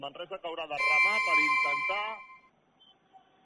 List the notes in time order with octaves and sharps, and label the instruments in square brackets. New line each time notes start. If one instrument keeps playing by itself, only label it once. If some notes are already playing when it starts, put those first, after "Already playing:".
[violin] C6 D7